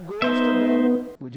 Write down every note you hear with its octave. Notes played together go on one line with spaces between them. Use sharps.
B3 D#4 C5 E5